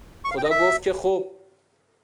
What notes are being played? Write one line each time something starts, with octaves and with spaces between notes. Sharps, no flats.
C#6
F5
G5
D#5
E5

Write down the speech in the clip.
خدا گفت که خب